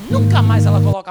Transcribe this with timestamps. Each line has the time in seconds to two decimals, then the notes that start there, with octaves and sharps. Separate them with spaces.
0.10 G#2 D#3 A#3
0.46 D#3 A#3